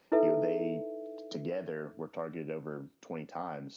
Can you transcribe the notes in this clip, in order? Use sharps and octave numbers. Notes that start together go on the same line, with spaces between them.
D#4 E4 A4 B4 E5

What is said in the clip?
You know, they together were targeted over 20 times.